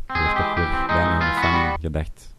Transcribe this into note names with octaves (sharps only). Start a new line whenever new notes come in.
C4
G#4
G#3
E3 G4
E3 G4
C4
G#3 D#4
E3
E3 F4
B3
F#4
G3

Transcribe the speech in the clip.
Er wordt toch weer weinig aan de fan gedacht.